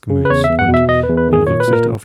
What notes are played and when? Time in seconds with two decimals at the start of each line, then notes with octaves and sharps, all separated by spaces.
0.10 C#3
0.25 B4
0.30 E2 C#5
0.44 E5
0.50 E2
0.59 F#5
0.68 B2
0.74 E5
0.88 E2 D#5
1.03 B4
1.09 E2
1.17 B4
1.28 D#3 G#4
1.47 A#2 C#5
1.60 B4
1.67 A#2
1.73 A#4